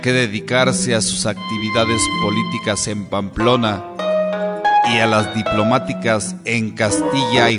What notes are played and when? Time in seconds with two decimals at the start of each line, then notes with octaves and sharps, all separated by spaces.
0.12 E3
0.59 F#3 G3
1.39 C6
1.75 F#2 D4 E4
2.13 F3 A3 F#4
3.40 F3
3.99 D#5
4.33 G#3
4.65 G#5
4.84 F#3
5.19 F#5
5.46 E5
6.88 D4 D#4 B4
7.02 B4 C#5 A#5
7.21 A#5
7.35 A1 F4 G#4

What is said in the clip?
que dedicarse a sus actividades políticas en Pamplona y a las diplomáticas en Castilla y